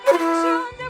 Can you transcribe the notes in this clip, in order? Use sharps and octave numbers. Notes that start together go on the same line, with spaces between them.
C#5
F4
E4